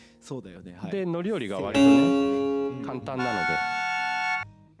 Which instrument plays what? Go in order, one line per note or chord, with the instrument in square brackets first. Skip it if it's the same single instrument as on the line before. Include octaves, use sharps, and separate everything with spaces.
[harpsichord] C#3
[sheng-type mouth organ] F#5 A5 C#6 F6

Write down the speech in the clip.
そうだよねはい。で乗り降りが割とねね。うんうん。簡単なので、